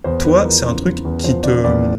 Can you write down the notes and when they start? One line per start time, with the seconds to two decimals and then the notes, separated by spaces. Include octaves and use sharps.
0.04 E2 C5
0.24 E2 B4
0.45 F3 A#4
0.65 C#3
0.85 E2
1.05 E2
1.24 F3 C5
1.43 C#3 D5
1.64 E2 D5